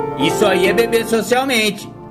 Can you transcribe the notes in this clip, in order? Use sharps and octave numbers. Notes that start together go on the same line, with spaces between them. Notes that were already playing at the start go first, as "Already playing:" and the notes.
Already playing: C#3 A4 A#4
F3 A4
G4
F4
G4
F3 F4